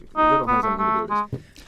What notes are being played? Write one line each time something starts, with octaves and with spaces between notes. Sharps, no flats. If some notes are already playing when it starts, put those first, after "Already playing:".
D#4
B3
A3
A3
G#3